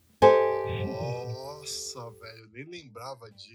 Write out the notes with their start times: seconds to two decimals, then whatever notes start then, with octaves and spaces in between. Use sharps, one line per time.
0.22 G4 A4 C5 D#5 G#5